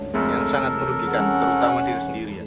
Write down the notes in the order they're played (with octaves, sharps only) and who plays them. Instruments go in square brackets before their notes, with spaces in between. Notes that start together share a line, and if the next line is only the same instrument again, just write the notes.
[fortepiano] F2 G#3 A3 [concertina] A4 A#4
[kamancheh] C#4 F#5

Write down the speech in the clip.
Yang sangat merugikan terutama diri sendiri ya.